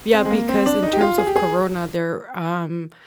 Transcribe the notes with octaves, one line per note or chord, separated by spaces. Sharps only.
C4
G#3
A#3
C4
D4
D#4
G4
F4
G#4
G4
G#4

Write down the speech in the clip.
Yeah, because in terms of Corona, there, um,